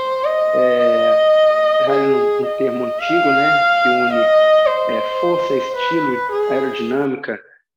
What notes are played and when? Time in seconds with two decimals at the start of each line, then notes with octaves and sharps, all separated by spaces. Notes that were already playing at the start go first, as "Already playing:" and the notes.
Already playing: C5
0.25 D#5
0.79 D#5
1.90 G#4
2.46 D#5
3.00 F5
4.11 D#5
4.66 C5
5.76 B4
6.32 G#4